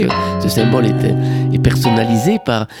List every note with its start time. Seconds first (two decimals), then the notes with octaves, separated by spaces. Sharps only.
0.10 F#2 F3 G#4 D5 E5 C6
0.58 C3 D4 D#4 F#4 G4
1.85 B4 C#5 F#5 G5 A#5